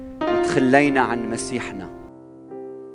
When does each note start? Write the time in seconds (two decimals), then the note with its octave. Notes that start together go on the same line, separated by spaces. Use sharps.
0.21 D#4
0.27 F4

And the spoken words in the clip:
وتخلينا عن مسيحنا.